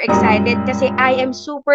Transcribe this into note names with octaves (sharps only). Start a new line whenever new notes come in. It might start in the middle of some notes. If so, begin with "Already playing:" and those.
F#2 A#2 G3 G#3 A#5 D#6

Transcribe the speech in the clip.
excited kasi I am super